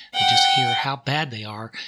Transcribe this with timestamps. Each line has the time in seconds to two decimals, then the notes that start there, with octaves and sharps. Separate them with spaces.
0.14 F#5 G5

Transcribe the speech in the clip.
They just hear how bad they are